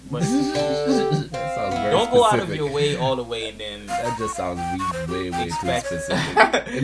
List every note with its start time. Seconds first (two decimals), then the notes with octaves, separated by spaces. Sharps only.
0.20 G4
0.55 D3 A4
0.91 G4
1.34 C4 F5
1.71 B3 E4
3.89 F5
4.04 A#5
4.20 C#6
4.35 F5
4.56 G5
4.79 C#6
4.93 C5
5.08 G4
5.32 G5
5.51 A#5
5.65 F5
5.84 C#5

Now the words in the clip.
experience. But that sounds very. don't go out of your way all the way and then That just sounds way, way, way Expect- too specific.